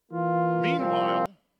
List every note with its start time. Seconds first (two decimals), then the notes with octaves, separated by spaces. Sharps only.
0.10 E3 A#3 F4
0.76 C2 A#2 F3 C4